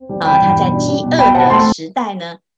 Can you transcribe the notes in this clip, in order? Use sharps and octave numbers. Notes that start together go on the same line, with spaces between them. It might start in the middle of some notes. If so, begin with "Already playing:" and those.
Already playing: C4
G3
E3 G5 B5
G2
B2
D4
G3
B2
B2 G5 B5
C4 F#5 A5
A3 A5 C6